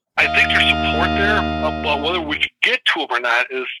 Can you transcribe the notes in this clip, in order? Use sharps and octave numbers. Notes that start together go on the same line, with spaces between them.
D#2 D#5 F5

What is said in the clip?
I think there's support there, uh, but whether we get to them or not is